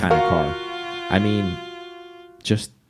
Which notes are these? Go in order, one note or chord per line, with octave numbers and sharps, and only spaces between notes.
F4 F#4 A#4 F5 C#6 F6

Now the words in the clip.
kind of car. I mean, just